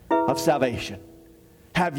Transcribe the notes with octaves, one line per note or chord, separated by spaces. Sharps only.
E4 G#4 B4 E5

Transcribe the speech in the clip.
of salvation? Have